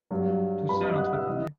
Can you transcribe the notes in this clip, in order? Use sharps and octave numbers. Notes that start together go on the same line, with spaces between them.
G2 F#3
G2 F#3 B4 B5
D#5 D#6
F#5 F#6
E5 E6
E3 D#5 D#6